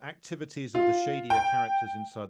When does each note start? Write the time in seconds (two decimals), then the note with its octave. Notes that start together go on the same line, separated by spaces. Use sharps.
0.75 F4
1.30 G5